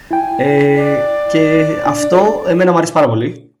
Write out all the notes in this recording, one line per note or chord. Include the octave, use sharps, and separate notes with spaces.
E4 G5 G#5
D5
D4
A4